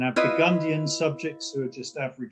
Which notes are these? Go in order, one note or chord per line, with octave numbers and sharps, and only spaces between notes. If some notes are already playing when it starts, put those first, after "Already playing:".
E4 F4 B4 D#5